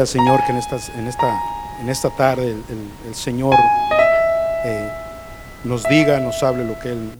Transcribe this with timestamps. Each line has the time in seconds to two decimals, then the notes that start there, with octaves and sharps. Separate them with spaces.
0.19 A#5
0.27 G#5
1.19 A#5
3.52 G#5
3.91 D#5
3.99 E5
5.85 E5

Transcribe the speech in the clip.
al Señor que en, en, esta, en esta tarde el, Señor eh, nos diga, nos hable lo que Él